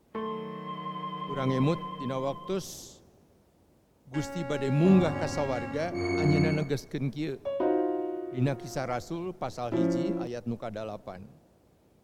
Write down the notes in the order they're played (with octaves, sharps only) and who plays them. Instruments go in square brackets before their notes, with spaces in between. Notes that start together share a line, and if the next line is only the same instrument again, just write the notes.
[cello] D#3 F#3 [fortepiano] A3 [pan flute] C6
[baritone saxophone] C#4
[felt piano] G#1 E2 D3
[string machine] F#2 C#7 [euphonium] F4
[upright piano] C#5
D#4 F4 F#4 C5
F3 C#4 E4